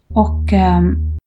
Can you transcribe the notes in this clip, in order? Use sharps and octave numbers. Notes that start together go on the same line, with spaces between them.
D#2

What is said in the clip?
Och ehm,